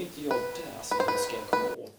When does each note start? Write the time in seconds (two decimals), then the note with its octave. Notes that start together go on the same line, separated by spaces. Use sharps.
0.31 B4
0.91 B4
1.00 C5
1.08 B4
1.53 B4